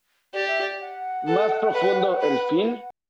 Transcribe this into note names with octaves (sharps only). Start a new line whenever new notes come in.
G4 D5
E5
D5
F#5
A4
B4
B4
F#5